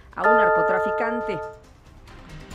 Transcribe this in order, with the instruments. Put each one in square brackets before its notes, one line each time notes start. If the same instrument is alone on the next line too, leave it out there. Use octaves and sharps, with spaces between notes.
[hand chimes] A4 D#5 A5 D#6 F6 A6